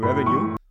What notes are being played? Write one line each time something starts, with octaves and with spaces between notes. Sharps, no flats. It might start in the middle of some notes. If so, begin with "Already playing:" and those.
A2 B5
E3 C#6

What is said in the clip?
revenue.